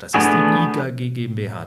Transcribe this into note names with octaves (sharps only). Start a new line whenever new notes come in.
A3 B3 D4 F#4 G#4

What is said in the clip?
Das ist die mhm. IGA GmbH.